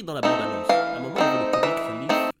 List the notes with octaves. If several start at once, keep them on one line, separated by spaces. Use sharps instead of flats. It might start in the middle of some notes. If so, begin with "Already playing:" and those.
A3 C4 D#4
E3 F5
A3 C4 D#4
D#5
E3 E5
A3 C4 D#4